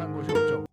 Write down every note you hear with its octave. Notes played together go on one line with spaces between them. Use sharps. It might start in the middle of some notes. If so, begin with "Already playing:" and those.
Already playing: G#2 D#3
A4
A#4